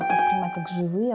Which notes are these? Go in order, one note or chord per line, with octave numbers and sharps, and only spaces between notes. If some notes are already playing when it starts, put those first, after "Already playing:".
G5
G#5
G5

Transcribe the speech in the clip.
их воспринимает как живые,